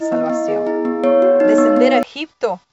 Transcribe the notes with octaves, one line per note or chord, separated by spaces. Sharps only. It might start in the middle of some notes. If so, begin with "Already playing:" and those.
Already playing: E4 D#5
B3
B3
G#4
E4
B3
B3 C#5
F#4
D#4
B3
B3